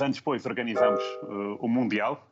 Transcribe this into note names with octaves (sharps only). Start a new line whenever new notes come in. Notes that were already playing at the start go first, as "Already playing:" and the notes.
G4 A4 B4 D#5 G5 D#6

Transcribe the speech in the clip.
anos depois organizámos uh, o Mundial,